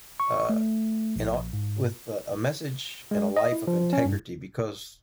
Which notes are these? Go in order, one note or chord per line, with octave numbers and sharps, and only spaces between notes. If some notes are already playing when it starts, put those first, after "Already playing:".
C#6
A3
A#1
G#2
G#3
D#5
E4
F3
C#4
G2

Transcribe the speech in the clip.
uh, in with a, a, message and a life of integrity because